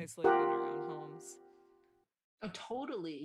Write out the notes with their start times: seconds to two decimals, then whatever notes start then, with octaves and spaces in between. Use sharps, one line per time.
0.24 F4 G4 A#4 F#5